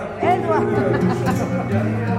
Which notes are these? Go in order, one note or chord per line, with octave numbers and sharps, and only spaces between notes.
A#2 G4
F3
G#4
A#2
F3 G4
F3